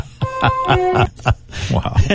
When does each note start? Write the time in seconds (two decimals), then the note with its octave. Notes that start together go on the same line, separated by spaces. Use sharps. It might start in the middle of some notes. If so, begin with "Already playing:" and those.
0.22 C5
0.65 F#4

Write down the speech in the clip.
wow.